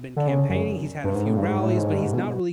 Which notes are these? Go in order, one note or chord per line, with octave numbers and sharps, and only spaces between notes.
D3
C#3
F#2
G2
G#2
A2
G2
G#2
A2
G#2
G2
G#2
B2